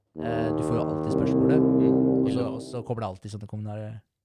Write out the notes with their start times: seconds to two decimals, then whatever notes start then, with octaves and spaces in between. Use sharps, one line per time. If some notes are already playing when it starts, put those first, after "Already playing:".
0.17 D#2
1.10 C2